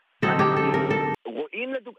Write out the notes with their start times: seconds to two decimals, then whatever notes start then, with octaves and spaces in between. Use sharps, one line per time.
0.22 D3 F#3 C4 D#4 A4
0.39 G4
0.57 A4
0.74 A#4
0.91 A4